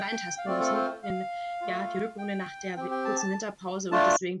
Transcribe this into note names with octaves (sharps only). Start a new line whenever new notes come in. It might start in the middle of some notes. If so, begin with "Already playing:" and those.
Already playing: G5
F5
A3 C4 F4 D5
A4
C5
F5
A3 F4
G5
C4 G4 G5
G5
A5
A5
A3 D4 F4 A5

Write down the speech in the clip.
reintasten müssen in ja, die Rückrunde nach der kurzen Winterpause und deswegen